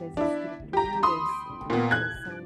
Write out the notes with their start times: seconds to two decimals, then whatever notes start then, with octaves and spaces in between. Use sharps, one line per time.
0.17 D4 E4
0.73 G4 A#5
1.03 B5 C6 D#6
1.70 A#2 A#3 B3
1.91 F#6 G#6